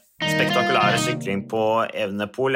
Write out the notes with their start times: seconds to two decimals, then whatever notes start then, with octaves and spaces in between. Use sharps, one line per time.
0.21 D#3 G3 A#3 D#4
0.50 F4
0.80 C3 D#3 G3 A#3 F4
0.89 D4
0.95 D#4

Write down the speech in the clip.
spektakulære sykling på Evnepol.